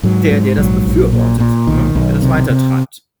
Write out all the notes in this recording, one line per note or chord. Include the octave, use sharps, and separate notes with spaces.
G#2 F#3
G#2
A#1 F#3
A#1
A#2
A#2
B1 D#3
B1
C3
C3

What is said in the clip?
der, der das befürwortet, ne? der das weitertreibt.